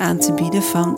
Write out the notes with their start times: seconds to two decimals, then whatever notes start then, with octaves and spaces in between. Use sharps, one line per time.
0.17 D4
0.42 E4